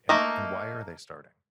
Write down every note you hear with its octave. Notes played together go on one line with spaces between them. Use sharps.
A3 A#3 D#4